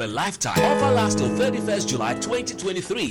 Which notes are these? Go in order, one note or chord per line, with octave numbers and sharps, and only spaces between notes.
G#3 B4 D#5 A5
G#2
A1 E7
C4 E5